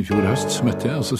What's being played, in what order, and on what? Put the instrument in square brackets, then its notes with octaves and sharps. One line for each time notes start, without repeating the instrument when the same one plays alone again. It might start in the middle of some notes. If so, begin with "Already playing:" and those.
[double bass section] G1 D3 [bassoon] F#2 [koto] G#4 [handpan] A4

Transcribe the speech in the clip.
i fjor høst. møtte jeg, og Så